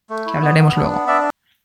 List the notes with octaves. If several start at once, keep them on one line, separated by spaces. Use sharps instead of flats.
A3
E4
B3
B3
D4
B3
D4 D5 E5